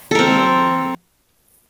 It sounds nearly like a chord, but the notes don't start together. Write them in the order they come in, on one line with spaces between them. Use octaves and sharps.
A4 A#4 C4